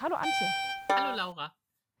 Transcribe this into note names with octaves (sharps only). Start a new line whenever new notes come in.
G5
G3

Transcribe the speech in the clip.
Hallo Antje. Hallo Laura.